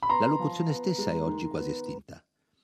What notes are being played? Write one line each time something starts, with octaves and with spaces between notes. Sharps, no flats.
B5
B3 A#5 C6
F3
B3
G#3
D#3
B3